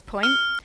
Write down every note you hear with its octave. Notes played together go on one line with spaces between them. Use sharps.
F6